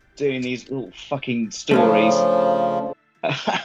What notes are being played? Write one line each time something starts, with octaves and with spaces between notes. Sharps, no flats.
C#3 F3 A3 C#4 D4